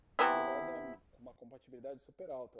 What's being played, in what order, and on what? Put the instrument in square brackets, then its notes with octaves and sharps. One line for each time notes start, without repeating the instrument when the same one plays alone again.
[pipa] C3 E3 B3 E4